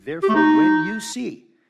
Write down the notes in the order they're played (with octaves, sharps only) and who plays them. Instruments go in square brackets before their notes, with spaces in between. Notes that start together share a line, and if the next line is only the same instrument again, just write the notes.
[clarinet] G4
A3
D#4